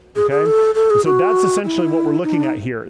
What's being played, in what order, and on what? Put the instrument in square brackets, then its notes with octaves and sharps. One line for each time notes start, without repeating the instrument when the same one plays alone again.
[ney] G#4
G#4
A4
A4
G#4
F#4
E4
D#4
D4
D#4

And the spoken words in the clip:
Okay? And so that's essentially what we're looking at here.